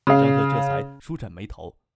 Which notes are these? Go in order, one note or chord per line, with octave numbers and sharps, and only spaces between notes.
C#3 F5